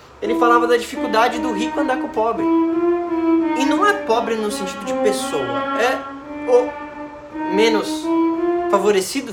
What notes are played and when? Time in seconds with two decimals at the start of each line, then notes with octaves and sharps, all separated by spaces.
0.24 E4
0.95 D4
1.31 D#4
2.36 E4
2.73 F4
3.08 E4
3.43 D#4
3.78 D4
4.13 C#4
4.49 C#4
4.84 C4
5.20 C#4
6.25 D4
7.32 D#4
8.03 E4
8.37 F4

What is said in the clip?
ele falava da dificuldade do rico andar com o pobre. E não é pobre no sentido de pessoa, é o menos favorecido